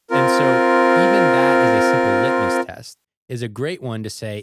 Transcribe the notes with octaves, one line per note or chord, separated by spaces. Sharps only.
C4 F4 A#4